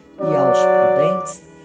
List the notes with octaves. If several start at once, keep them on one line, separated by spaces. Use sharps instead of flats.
F#3 D5